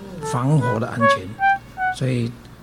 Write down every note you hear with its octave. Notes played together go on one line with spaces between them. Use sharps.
A4
B4
C#5
G5
F#5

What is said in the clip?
防火的安全，所以